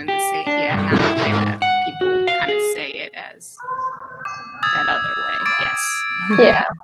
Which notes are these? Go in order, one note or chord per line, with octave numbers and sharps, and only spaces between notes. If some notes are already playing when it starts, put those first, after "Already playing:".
G4
D4
G2
E4
G#2
F#5
F#4
F5
G#4
D6
D#6 E6 G#6 A6
D6 A6 D7
C#6 G#6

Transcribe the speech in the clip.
in the same, yeah, not the way that people kind of say it as that other way. Yes. yeah.